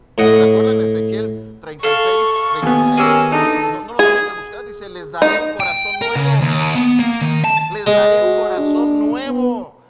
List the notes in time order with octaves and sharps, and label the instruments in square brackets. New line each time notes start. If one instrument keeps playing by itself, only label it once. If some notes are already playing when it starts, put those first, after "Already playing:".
[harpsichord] A2 D#5 F#5 D#6
[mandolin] A4 F5 [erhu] C#6
[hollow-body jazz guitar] D#2 B3 [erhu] G#5
[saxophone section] C#4 G4 A#4 [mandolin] G#4 E6
[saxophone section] E3 D4 D#4 [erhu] A4
[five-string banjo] G#4
D#4
[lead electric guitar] G5
A#4
C#3
D#2
B3
A#3
D#3
A5
[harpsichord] G#3
[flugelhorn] F#4
D4
B3